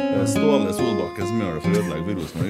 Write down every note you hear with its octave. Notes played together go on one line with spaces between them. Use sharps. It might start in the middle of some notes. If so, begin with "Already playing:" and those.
Already playing: C4 C#4
G#3
F4
F4
F3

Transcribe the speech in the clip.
Det er Ståle Solbakken som gjør det for å ødelegge for Rosenborg.